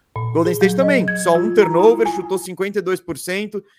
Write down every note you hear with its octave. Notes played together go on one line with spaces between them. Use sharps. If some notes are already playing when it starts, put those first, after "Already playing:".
A#2
G#4
F#3
D#5
G#6
F4
A#5
E4
G#5